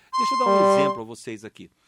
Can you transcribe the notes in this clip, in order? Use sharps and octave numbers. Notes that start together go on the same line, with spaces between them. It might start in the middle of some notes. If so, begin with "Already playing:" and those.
C6
G3